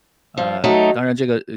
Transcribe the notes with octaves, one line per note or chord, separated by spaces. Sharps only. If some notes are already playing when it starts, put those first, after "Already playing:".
F3
F#3 A3 D#4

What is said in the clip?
呃，当然这个